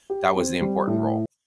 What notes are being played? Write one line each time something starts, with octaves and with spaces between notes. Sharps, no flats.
G4
C4
G3
A2